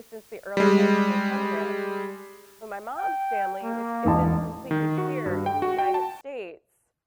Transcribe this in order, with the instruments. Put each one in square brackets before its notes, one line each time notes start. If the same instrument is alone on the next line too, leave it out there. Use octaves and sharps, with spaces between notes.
[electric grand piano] G3 G#3
[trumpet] G5
A#3
[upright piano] E1 A1 A5
[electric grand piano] D#3
F#4
G2
G5
F#4
G5
A5